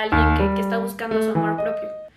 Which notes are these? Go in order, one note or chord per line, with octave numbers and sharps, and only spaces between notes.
D#2
G3
A3
E3
D#5